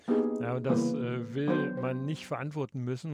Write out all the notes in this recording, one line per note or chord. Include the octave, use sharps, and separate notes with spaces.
A#3 B3 D4 D#4 G4 G#4
C#3 E3 G3 A#3 B3 B4
F#3 B3 D4 C5
C5